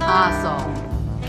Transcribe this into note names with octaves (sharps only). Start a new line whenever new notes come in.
E4
G4
D4
G4